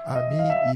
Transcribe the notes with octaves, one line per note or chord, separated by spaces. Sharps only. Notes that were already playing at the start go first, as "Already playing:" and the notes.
Already playing: E5
D#5
F5
E5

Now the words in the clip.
a mim e